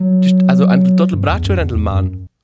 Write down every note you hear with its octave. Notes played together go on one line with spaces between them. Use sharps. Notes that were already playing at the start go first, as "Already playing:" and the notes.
Already playing: F#3
G2
E2
F#2
E2
E2
F#2